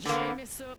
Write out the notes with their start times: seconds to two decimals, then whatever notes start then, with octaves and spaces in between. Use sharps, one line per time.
0.05 D3
0.09 A#3
0.13 B3